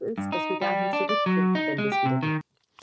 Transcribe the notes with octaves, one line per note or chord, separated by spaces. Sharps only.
G2
D#4
G3
D4
D5
F#3
D#4
G#3
G4
C3
D#3